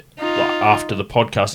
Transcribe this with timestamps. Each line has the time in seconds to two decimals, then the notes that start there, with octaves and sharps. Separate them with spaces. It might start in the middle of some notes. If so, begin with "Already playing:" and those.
0.19 D#4 F4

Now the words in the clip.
after the podcast.